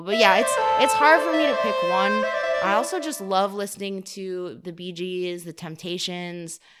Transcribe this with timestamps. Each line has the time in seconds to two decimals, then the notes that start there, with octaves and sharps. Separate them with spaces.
0.12 E5
0.28 D5
0.43 C5
0.58 A4
1.03 C5
1.18 D5
1.33 E5
1.43 D5
1.53 C5
2.23 E5
2.34 D5
2.43 E5
2.53 D5
2.65 E4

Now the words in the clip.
But yeah, it's it's hard for me to pick one. I also just love listening to the Bee Gees, the Temptations,